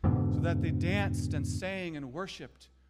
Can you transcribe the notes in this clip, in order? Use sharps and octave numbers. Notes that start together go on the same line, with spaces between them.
F2 G#2 B2 D3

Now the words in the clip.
so that they danced and sang and worshiped